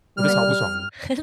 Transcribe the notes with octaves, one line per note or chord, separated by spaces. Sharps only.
G3 F6